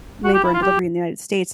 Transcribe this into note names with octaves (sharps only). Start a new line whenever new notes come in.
F#4
G4
E4
F4
G4